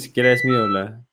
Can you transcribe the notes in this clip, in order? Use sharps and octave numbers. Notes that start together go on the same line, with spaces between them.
B6
E6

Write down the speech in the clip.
siquiera es mío, la,